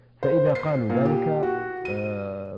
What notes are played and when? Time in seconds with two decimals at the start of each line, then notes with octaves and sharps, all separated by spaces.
0.23 C5
0.55 C7
0.89 A#2
1.05 G4
1.43 F#4
1.85 D#7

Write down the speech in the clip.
فإذا قالوا ذلك آه